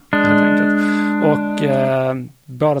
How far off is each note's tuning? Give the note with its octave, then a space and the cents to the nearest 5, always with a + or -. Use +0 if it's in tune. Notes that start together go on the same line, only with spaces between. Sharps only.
G#3 +0 D4 +0